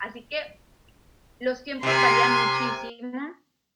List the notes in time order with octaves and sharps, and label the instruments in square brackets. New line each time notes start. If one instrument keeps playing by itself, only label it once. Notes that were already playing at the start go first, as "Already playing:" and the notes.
[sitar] C3 [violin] A#4 G#5 [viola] C6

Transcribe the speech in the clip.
Así que los tiempos varían muchísimo